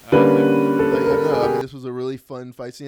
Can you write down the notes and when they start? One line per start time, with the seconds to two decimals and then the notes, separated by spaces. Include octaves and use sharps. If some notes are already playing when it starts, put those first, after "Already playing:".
0.12 D3 G3 A#3 C#4 B4
0.79 A4
0.92 A#4
1.06 A#4
1.11 A4
1.32 G#4
1.42 G4